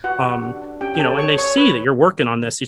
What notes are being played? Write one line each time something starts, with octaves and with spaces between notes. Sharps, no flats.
F#4 B4 F#5
G4
D4
D4
C#4 G4 G5
G5
A4 C#5 A5
C#5 C#6
C#5 C#6
B4 C#5 B5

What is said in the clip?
Um, you know, and they see that you're working on this.